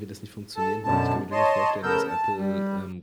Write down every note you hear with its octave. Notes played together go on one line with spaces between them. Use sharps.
A4 A5
F#2 B2 D3 A5
C#5 D#5 A5 C6
C#3 A3 B3 A#4 E6 G6
A5
G3